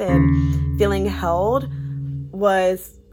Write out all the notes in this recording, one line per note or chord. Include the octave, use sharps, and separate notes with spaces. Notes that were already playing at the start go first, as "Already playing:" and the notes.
D#2 C#3